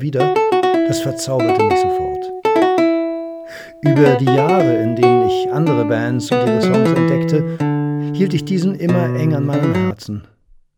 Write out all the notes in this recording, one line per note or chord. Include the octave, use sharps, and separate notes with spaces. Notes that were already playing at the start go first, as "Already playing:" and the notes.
F#4
A4
F#4
F#4
E4
E4
F#4
A4
F#4
A4
E4
F#4
E4
E4
D4
B3
F#4
A4
F#4
E4
F#4
D4
B3
A3
F#3
A3
E3
E3
D3
B2
D3
E3
F#3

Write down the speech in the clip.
wieder, das verzauberte mich sofort. Über die Jahre, in denen ich andere Bands und ihre Songs entdeckte, hielt ich diesen immer eng an meinem Herzen.